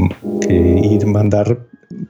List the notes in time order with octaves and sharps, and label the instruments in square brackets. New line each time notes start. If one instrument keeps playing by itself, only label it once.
[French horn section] G2 A#2 G#3 E4 F4 G4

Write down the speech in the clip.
que ir mandar